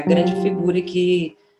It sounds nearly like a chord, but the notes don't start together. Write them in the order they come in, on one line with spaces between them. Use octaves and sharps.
F#3 G4 F4